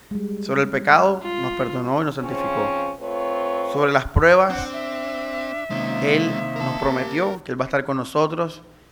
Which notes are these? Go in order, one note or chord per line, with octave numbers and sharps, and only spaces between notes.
G3 G#3
C#4
F4
G#2 C#3 F3 C4 C#4
A3 C4 F4 B4 C#5
C4 D4 F#5
E5
C3 D#3 G#3 A#3 C#4
A#4 A5
A#3 G4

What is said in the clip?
Sobre el pecado nos perdonó y nos santificó. Sobre las pruebas él nos prometió que Él va a estar con nosotros